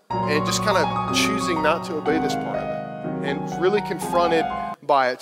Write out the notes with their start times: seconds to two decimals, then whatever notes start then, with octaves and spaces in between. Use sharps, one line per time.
0.10 A#2 F#3 A#5
0.23 C6
0.35 C#6
0.47 D#6
0.59 C#6
0.71 A#5
0.83 G#5
0.90 C#6
0.96 D#6
1.08 F2 C3 F#3 D#6
1.25 D#6
1.40 C#6
1.56 A#5
2.06 C3 D#3 G#3 F#5
2.30 F5
2.54 D#5
3.03 C3 D#3 F#3
3.28 G#5
3.52 F#5
3.77 A#5
4.01 C3 F3 G#3 G#5
4.13 G#5
4.25 F#5
4.37 F5
4.50 C6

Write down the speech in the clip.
and just kind of choosing not to obey this part of it and was really confronted by it.